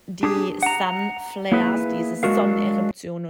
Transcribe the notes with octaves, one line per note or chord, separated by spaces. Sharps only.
D4 G4 G#4
F#5 A#5
A#3 E4 G#4 B4 E5
F#3 G#3 D4 F#4 A#4 F5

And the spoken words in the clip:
die Sunflares, diese Sonneneruptionen